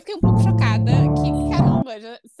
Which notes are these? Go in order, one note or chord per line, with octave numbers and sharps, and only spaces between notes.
A2 F3 A3
D2 D3 A3
C3 G3 A#3